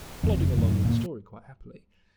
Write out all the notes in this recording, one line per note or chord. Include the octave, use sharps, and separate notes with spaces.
F#1 F2
F#2 A2 D#3
A#2